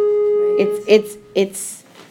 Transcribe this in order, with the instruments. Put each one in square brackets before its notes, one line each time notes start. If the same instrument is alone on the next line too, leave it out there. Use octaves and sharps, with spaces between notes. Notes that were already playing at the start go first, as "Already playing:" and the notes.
Already playing: [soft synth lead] G#4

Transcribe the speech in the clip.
Right. It's it's it's